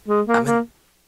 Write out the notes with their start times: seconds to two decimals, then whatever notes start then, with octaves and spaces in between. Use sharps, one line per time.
0.08 G#3
0.27 A#3
0.46 A#3